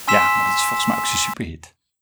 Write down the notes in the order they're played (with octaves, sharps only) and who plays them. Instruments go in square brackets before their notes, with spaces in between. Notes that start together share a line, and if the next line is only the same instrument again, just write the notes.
[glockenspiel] G#5 C6 E6 B6 E7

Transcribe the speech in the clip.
Ja, maar dat is volgens mij ook zijn superhit.